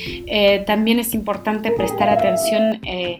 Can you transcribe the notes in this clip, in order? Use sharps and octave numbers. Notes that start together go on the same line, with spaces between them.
A#4
G#4
G4
F5
E5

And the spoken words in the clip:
Eh, también es importante prestar atención